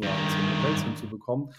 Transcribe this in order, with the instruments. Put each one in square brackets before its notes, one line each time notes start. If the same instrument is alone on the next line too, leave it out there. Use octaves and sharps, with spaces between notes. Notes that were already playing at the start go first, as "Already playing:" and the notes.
[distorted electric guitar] G2 D#3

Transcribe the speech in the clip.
Jahren zehn Hotels hinzubekommen.